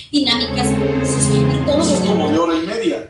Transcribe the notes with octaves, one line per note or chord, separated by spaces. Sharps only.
D#2 C#3 G#3 C4 A4 C#5
G#4 C5
E2 C#3 G#3 C4
G#2 F#3 A3 A4
A4